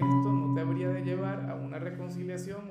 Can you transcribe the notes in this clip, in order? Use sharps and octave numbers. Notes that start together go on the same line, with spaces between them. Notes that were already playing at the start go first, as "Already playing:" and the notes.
C3 C#4 B5